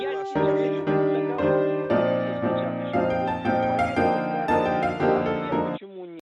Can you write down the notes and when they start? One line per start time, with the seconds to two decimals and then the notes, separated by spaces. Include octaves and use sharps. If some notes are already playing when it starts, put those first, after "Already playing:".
Already playing: G4
0.35 D#3 G3 D4 A#4
0.87 D#3 G3 D4
1.38 D#3 G3 D4 C5
1.90 A#2 F3 C4 D#4 D5
2.42 A#2 F3 C4 D#4
2.93 A#2 F3 C4 D#4 F5
3.10 G5
3.27 A5
3.45 A#2 F3 C4 D#4 G5
3.63 G5
3.79 F5
3.96 D3 F3 A#3 D#4 G5
4.48 D3 F3 A#3 D#4 A5
4.66 G5
4.83 F5
5.00 D3 F3 A#3 D#4 G4
5.15 G4
5.26 A4
5.51 D3 F3 A#3 D#4 A#4